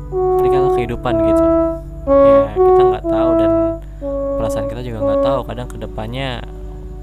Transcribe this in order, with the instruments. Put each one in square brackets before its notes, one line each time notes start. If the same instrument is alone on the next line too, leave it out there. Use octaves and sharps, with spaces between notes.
[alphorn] F#4
E4
C#4
F#4
E4
C#4
C#4